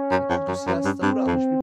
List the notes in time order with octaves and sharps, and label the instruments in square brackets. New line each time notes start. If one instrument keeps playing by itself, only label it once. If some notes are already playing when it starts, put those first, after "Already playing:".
Already playing: [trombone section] C#4
[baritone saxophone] F#2
F2
F#2
F#2
G2
[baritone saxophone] G2 [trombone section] C4
[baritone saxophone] F2